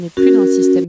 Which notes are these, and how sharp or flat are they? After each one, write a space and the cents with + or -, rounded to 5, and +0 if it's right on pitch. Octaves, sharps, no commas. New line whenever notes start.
C#4 +0 F#4 +0 A#4 +0